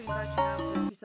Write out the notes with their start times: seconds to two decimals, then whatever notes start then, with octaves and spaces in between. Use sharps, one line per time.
0.07 D#2 C#3 D#5 A5 C6 F#6
0.38 C#4 A#5
0.59 E4 C#6
0.75 G3 D4 E6